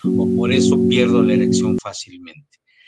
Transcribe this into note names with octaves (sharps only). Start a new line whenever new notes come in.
F#3 A#3 C#4 F#4
F#3 A#3 C#4 F#4
F#3 A#3 C#4 F#4